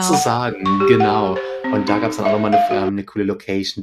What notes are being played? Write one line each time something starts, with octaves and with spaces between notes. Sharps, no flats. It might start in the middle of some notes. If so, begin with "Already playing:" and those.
F#5
C#6
G4
F#5
C5
C4
D#4
E5
F5
F#4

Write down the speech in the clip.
Sozusagen, genau. Und da gab es dann auch nochmal eine, ähm, eine coole Location.